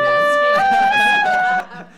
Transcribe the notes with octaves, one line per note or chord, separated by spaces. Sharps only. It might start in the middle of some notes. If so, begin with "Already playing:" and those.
Already playing: D5
G5
G#5
F#5